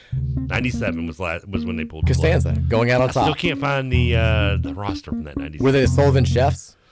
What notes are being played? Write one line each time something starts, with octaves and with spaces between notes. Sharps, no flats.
D2 C3
C4
B3
A#3
B3
A#3
E2 C3
A3
B3
C4
C#4
C#4
E2 B2
D4
C#4
D4
A#3
C#4
C4
F2 C3 B3
A#3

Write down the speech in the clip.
97 was last was when they pulled the. Costanza going out on I still can't find the uh, the roster from that 97. Were they the Sullivan Chefs?